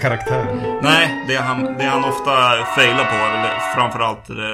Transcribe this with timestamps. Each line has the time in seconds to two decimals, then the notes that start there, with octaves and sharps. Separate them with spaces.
0.10 G5
0.27 A4
0.44 B3
0.64 A4
0.84 C#4
1.06 A#5
1.40 F5
1.58 C4
1.80 G#5
1.92 B4
2.07 G#4
2.59 D4 F4 F#4 E5 F#5 A#5